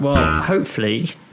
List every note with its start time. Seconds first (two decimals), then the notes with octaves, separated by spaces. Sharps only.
0.15 D#2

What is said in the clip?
Well, hopefully